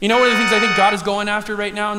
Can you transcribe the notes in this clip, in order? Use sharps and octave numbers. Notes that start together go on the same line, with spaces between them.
D#4 A#4 F#5 A5 D#6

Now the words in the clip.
You know, one of the things I think God is going after right now in